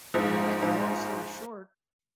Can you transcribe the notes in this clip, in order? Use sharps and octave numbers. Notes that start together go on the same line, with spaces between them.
A#1 G#2 F3
A#1 G#2 F3